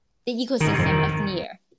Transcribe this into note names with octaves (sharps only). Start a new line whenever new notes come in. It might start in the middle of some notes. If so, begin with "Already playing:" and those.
D#3
G#2
C3
F2
D#3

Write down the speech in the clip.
the ecosystem of near